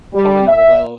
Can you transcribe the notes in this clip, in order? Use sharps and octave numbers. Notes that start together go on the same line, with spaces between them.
G3
E5